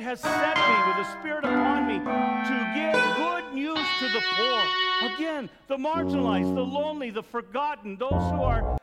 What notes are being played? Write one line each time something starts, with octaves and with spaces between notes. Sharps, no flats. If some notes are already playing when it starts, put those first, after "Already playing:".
D#4 E4 F#4
G3 E4 F4 C6
D#2 B3 D4 F5
A3 B3 G5
B4
F#4
F#2
F2
F1
B1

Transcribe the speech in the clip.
has sent me with a Spirit upon me to give good news to the poor. Again, the marginalized, the lonely, the forgotten, those who are,